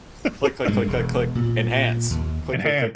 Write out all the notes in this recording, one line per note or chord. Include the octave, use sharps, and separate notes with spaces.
G2 G#3
E1
A#2
D#2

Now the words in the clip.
click, click, click, click, click. Enhance. Click, Enhance.